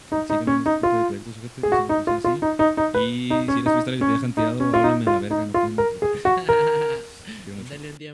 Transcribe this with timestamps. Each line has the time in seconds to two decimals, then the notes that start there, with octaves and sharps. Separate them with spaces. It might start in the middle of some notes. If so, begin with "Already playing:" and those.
0.12 D#4
0.30 D#4
0.47 C#4
0.66 D#4
0.83 F4
1.63 G#4
1.72 F#4
1.89 D#4
2.07 F4
2.24 F4
2.42 D#4
2.59 D#4
2.77 D#4
2.94 B4
3.30 D#4
3.48 C#4
3.66 D#4
4.01 C#4
4.37 D#4
4.60 C#4
4.74 F4
4.84 D#4
5.07 F4
5.31 D#4
5.54 F4
5.78 A#4
6.02 G#4
6.25 F#4
6.49 A#4